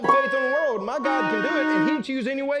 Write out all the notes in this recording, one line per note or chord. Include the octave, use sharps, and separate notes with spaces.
C#5 B5 C#6
D#4 F#4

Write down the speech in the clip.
the faith in the world. My God can do it, and He can choose any way